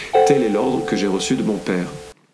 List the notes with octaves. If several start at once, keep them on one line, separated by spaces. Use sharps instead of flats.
A4 C5 F#5 G5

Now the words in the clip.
tel est l'ordre que j'ai reçu de mon Père.